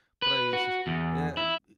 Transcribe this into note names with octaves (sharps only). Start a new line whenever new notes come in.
B4
F#4
E2
E4